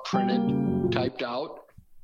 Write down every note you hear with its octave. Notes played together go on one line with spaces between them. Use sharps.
G3 G5
A#3
C#3
F#2
A#2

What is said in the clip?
printed, typed out,